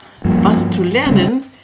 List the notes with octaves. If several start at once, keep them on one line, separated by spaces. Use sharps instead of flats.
G2 F3 A#3
C#3 G3 C#4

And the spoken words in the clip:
was zu lernen,